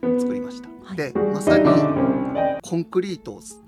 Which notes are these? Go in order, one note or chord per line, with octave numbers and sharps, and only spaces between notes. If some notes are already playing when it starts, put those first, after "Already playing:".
B3
G3 G#3 F#4
D4 D#4 G4 D#5 E5
D3 C#4 E5 D6
C2 C#4
D5 D#5 G5